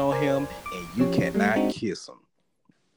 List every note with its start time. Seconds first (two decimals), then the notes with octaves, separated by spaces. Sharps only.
0.12 A#4 C5 D5 G#5
0.66 D6
0.99 F3 C#4 G4 C#5
1.34 G3 A3
1.55 G#3 C4 D4 D#4 F#4